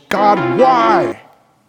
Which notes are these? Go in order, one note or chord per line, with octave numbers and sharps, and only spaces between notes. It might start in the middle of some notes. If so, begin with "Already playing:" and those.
E3 C4 E4
C#4 F4
E3 E4 G4
C#4 F4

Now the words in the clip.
God, why?